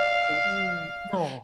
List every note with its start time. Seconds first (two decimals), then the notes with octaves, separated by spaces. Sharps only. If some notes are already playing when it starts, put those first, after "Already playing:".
Already playing: D5 F5